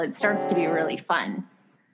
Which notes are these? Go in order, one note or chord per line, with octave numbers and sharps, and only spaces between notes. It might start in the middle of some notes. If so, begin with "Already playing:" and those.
D3 F#3 G#3 C4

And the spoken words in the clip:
It starts to be really fun.